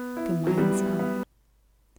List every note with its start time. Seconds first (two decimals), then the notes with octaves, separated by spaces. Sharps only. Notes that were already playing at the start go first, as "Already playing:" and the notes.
Already playing: B3
0.17 E4
0.47 F#3
0.58 G3 B3
0.99 B3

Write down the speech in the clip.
gemeinsam.